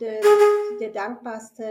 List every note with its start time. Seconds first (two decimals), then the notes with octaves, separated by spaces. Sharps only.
0.23 G#4
0.39 G#4